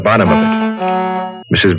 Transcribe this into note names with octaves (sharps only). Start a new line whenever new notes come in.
A3
F#3